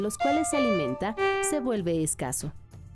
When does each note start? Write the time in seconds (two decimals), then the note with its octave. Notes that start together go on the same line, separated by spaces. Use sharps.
0.20 F5
0.53 D5
1.18 G4